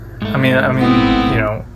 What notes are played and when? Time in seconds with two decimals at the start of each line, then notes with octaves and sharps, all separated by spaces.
0.22 G#2 A3
0.79 B3 C4 E4